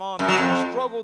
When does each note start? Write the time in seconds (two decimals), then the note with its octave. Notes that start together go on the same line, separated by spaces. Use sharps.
0.19 F#2
0.28 F#3
0.37 F2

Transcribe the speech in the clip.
on a struggle